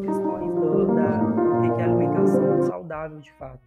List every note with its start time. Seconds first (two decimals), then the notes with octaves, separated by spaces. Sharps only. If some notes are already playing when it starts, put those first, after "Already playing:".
Already playing: G3
0.08 D#4
0.25 D#4
0.41 F3
0.57 F3
0.72 G3
0.89 A#3
1.05 A2
1.21 D#4
1.37 F4
1.52 A#2
1.69 A#2
1.85 F3
2.01 D3
2.17 G3
2.34 C4
2.50 F4